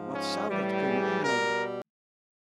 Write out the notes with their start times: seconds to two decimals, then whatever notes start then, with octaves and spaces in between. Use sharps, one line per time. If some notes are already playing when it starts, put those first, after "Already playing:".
Already playing: G#2 F3
0.13 C#4
0.50 A2 E3 G3
0.87 G#4
1.24 B2 G3 A#4